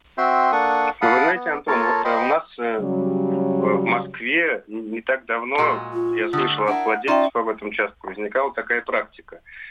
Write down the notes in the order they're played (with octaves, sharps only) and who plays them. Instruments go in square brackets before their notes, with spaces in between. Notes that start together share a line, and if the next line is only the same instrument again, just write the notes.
[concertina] C4 F#4 E5 G5 C6
A#3 D4 A4 F#5 C#6 D#6
F5 F#5 A5 B5 D#6
B3
A#3 F4 A4 A#4 C#5 A5
C5 D#5 G5 B5 C6
[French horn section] C#3 F#3 G3
[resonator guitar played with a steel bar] A#2 G#3 F#4 [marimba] C6 E6
[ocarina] F4
[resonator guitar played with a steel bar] D3 G3 A3 [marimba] D#6
[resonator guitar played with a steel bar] D4 E4 A#4 [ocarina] F#5
[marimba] C#4 E5 G5 [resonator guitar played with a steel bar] D#4 F4 [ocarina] D5